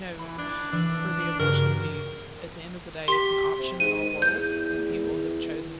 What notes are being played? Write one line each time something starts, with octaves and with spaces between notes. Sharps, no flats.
E3 B5
D4 G#6
E3 D4 E6
G2 C#3 F#4 A#4
G4 C6 B6
C3
G#2 D#7
E2 G6